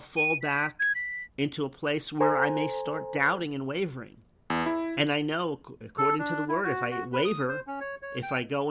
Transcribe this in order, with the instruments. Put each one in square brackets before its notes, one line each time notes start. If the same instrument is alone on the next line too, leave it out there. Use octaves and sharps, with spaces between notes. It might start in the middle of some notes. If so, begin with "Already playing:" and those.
[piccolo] D#7
B6
G#6
B6
[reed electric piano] A4 C5 G#5 A#5
[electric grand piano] E2
E4
[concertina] A4
D4
E4
F#4
F#4
B4
D#6
C5
C#4
C#5
C#5
G5